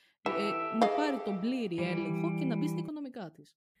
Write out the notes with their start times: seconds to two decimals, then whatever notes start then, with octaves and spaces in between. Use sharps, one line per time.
0.26 E3 G4 A4 E5
0.82 G#4 D#5 F5
1.78 E3 G3